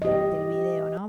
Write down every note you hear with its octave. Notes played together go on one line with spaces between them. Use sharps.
G4 D#5